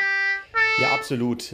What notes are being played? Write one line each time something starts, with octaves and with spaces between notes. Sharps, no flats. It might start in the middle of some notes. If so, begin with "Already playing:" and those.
Already playing: G4
A4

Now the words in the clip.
Ja, absolut.